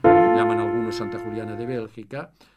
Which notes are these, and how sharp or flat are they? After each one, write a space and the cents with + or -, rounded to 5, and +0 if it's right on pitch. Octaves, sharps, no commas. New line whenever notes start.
F4 +0 A4 +0